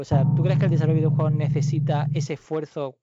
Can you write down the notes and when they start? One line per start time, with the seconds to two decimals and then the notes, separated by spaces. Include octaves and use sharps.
0.12 B2 D3 E3 F#3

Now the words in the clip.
O sea, ¿tú crees que el desarrollo de videojuegos necesita ese esfuerzo?